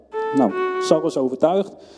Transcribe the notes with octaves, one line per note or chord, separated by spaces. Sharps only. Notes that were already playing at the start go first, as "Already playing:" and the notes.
A4
F#4